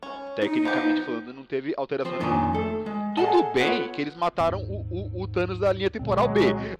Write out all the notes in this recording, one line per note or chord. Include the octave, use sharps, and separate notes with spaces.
C#4
D#4
F3 B3 G4
F3 C4 C5
F2 A#2 D#3 C#4 D4 A#5
A3 A4
G#3
G#4 A4 B4 D#5 F#5 A5
B3 F4 A4 B4 C#5 F#5
D#1 G#2 C4
C2 A#2 D3 F#3 G#3 C4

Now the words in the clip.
tecnicamente falando, não teve alteração nenhuma. Tudo bem que eles mataram o, o, o Thanos da linha temporal B,